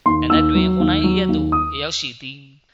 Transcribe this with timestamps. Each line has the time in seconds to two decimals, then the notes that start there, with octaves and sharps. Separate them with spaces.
0.06 D#2 C6
0.30 D#2 E6
0.55 F#3
0.80 D#2
1.04 F#3
1.29 D#2
1.52 D#6